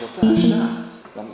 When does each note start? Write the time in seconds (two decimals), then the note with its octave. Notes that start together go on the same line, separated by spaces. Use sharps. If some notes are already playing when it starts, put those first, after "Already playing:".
0.23 A3
0.30 E4
0.37 F3
0.44 A#3